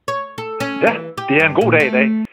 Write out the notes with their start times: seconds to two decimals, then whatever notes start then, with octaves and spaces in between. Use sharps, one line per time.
0.08 C#5
0.38 A4
0.60 C#4
0.87 E3
1.18 G4
1.40 G2
1.61 A#2
1.80 A3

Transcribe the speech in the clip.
Ja, det er en god dag i dag.